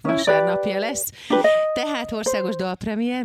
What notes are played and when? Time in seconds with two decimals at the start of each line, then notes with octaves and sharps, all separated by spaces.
0.05 C#4 E4
0.27 G4 B4 D5
1.30 D4 G4 B4
1.44 D#5
2.26 C5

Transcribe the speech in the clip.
vasárnapja lesz. Igen. Tehát országos dalpremier